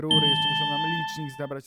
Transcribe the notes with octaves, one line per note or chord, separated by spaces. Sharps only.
D#3 G#3 B3 A5 G7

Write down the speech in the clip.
rury, jeszcze muszą nam licznik zabrać,